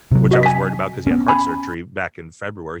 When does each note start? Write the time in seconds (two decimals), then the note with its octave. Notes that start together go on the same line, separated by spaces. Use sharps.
0.12 C3 F#3
0.31 F#4 D#5
0.43 G#5 B6
1.07 B3 C#4
1.28 G#5 B5